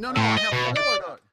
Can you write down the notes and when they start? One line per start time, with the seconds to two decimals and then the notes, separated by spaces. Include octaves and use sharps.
0.17 A2
0.37 D#5
0.53 B2
0.77 D5